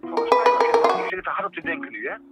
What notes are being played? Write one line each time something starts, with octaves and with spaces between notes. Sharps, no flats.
A#4
B4
B4
A#4
A#4
F4
F#4